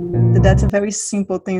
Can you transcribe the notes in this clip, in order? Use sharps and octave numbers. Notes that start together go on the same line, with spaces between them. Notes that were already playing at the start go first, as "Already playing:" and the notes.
Already playing: F3
A#2
C2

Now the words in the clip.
that's a very simple thing.